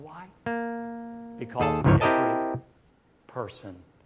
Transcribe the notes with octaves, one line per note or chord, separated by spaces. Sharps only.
A#3
D#2 G#4 A4 A5
G1 C#2 G#2 E3 F3 C#5
C4 E4 G4 A#4 D#5 A5